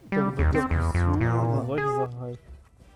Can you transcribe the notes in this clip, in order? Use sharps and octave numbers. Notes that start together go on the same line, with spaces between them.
G3
D#2
C4
E2
F2
A#2
G#4